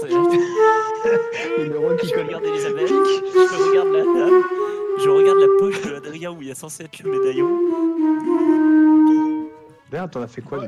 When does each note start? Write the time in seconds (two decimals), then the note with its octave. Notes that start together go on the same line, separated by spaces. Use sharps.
0.09 F4
0.56 A4
1.03 A#4
1.48 A#4
1.80 A#4
1.88 B4
1.96 A#4
2.10 A4
2.41 G#4
2.79 F#4
2.88 G4
3.34 F#4
3.57 G4
3.80 G4
4.04 F4
4.27 F#4
4.58 G#4
4.88 G4
7.05 G4
7.36 F4
7.66 E4
7.97 D#4
8.26 F4
8.34 E4
8.44 D#4